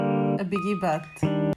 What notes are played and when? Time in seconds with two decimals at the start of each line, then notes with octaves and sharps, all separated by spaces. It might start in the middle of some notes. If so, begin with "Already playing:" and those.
Already playing: D3 G3 A#3 F6
0.56 D#6
1.23 D#3 G3 D4